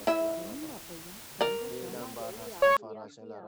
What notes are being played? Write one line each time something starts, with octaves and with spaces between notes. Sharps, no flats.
E4 E5
A#4 D5
C#5